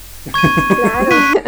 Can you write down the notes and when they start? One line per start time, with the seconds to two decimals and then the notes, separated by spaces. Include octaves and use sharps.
0.34 C#6 G#6 D#7
1.11 C#6 F#6 B6 D#7